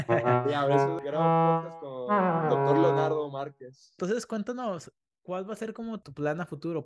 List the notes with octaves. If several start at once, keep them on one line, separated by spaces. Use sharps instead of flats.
A#2
B2
C#3
E3
G#3
F#3
E3
D#3
C#3